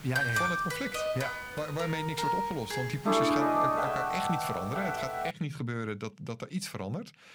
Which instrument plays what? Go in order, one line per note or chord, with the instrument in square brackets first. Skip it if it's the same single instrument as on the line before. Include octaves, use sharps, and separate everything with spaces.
[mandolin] G6
D6
B4
D#5
B3
D#6
A#4
A#4
G#4
[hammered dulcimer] A3 D4 E4 G#4
D5 D#5
B4 E5 F#5 G5
E5 F#5 G5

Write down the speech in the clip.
Ja, ja, ja. van het conflict. Ja, Waar, waarmee niks wordt opgelost. Want die pushers gaan elk- elkaar echt niet veranderen. Het gaat echt niet gebeuren dat, dat er iets verandert.